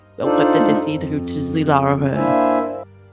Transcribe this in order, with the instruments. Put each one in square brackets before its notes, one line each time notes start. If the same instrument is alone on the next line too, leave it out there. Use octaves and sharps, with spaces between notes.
[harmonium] D4 D#4 F4 A4 C5 D5
F2
A#3 D4 E4 C5 E5 G#5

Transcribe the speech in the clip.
on pourrait peut-être Mhm. essayer de réutiliser leur, euh,